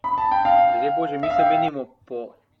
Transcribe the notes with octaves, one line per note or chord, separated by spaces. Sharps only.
B5
A5
G5
F5
E5
F5
G5